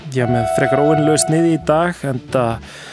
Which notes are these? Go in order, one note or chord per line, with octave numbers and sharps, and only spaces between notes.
E5 F#5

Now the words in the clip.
já, með frekar óvinnlegu sniði í dag en það